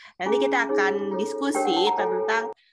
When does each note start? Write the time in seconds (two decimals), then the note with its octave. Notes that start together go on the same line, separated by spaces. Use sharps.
0.26 C#4 F4 G#4 G#5
0.69 D#4 G#4 C#5
1.11 F4 A4 C#5
1.54 D4 G4 A#4 C#5 G5
1.65 F#5
1.76 A5
1.87 A#5
1.98 F4 A4 C#5 G#5